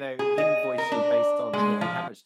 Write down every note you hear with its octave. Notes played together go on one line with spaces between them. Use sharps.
G#4
D#5
A#4
D4
G#3
F3